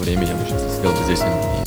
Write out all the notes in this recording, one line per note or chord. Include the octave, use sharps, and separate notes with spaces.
G#1 F4
G#3
G#3 C#4
G#1
G#1 A#4
G#2
G#1 E5
G#1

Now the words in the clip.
время, я бы сейчас не сидел бы здесь и не